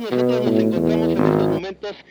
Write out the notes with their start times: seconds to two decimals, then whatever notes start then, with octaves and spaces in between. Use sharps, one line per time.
0.12 B2
0.46 A2
0.76 E2
1.17 G#1